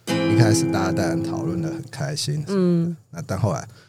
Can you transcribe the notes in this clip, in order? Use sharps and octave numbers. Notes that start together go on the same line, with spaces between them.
D#2 G#2 E3 C4